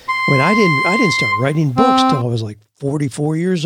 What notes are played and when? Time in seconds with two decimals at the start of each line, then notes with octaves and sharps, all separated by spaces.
0.08 C6
1.77 C4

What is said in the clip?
I mean, I didn't, I didn't start writing books till I was like 44 years